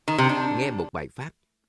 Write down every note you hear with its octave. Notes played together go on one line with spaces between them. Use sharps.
D#3
C3
D4